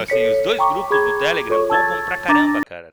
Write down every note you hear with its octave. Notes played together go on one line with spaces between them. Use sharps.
A4 C#5 B6 C#7
G5 A#5 C#6 D6
G#4 B5 D6 G#6
F4 A4 C#5 C#6
A5 E6 G#6 A6
D4 A#5 D6 A6 A#6